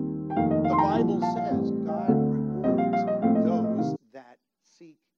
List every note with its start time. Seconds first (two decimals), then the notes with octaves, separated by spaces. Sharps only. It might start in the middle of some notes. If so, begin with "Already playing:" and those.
Already playing: D#2 D#3 G3 C4
0.30 G5
0.36 F1 D#2 D#3 F5
0.51 D#5
0.64 F5
0.73 C6
0.78 G5 A#5
0.93 C2 A#2 F3
1.22 F5 A5
1.36 F5
1.50 A1 A2 G3 C4
1.88 D#5 G5
1.97 F5
2.08 D2 D3 A3 C4
2.64 A#1 A#2 G3 C4 D#5
2.78 F5
2.93 F5
3.07 D#5
3.22 A#1 A2 A3 C4 F5
3.35 D#5
3.51 F5
3.64 D#5
3.78 C3 D#3 F5